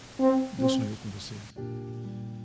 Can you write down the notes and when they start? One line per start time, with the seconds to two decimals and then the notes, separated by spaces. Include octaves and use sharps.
0.20 C4
0.60 C4